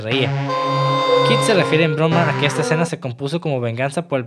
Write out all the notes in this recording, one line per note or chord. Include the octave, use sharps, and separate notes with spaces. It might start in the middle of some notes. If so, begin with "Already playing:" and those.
C#3
D#3 C5
B4
A#4
C3 G3
B3 A#4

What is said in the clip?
reía. Kid se refiere en broma a que esta escena se compuso como venganza por el